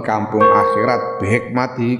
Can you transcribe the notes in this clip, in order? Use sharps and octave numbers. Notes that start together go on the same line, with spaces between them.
A#4 C5 C#6 G6